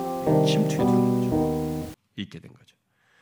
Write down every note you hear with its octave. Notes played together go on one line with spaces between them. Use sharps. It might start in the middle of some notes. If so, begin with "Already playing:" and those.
Already playing: F3 C4 G4
C3 D#3 G3 D4
B2 G3 B3
D#2 D#3 B3